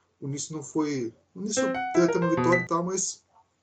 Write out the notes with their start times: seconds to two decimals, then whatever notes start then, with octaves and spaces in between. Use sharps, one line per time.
1.57 C4
1.74 F#5
1.95 E4
2.08 A#4
2.22 C5
2.37 B2
2.52 B6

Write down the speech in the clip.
o início não foi, o início teve até uma vitória e tal, mas